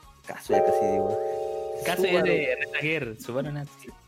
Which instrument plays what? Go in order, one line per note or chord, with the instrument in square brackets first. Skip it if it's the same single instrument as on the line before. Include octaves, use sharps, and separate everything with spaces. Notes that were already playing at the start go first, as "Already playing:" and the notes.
[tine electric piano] F#4 G#4 A4 C#5 D#5 G5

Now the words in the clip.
caso ya casi digo. Caso Subaru. de Retaguer, Subaru Natsuki.